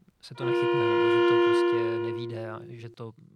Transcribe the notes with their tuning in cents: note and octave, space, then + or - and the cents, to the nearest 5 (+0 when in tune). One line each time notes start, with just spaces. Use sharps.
F4 +0 A#4 +40